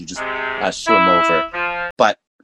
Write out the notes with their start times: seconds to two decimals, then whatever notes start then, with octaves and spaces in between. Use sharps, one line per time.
0.17 C3 G#3
0.87 E4
1.53 F3